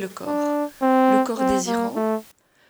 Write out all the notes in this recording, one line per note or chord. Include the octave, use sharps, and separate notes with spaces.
D4
C4
C4
A#3
A3